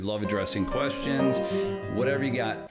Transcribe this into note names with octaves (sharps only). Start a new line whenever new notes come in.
G#3 C5
C#4
G#3
C#4 D5
C#4
A#3
G3 D#5
F4
G3
A2
A2
G3
A2
G3
E3